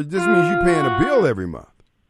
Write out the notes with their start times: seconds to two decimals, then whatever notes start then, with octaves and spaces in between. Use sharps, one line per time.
0.16 F4
0.68 F#4